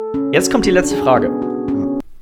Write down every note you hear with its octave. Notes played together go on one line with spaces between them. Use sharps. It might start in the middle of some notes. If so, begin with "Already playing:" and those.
Already playing: A4
C#4
F#4
D4
G#4
B3
F#4
C#4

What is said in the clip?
Jetzt kommt die letzte Frage. Ja.